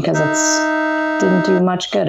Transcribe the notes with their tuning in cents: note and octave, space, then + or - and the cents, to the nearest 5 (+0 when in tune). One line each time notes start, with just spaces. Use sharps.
D#4 +0 E5 +0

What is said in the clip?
because it's didn't do much good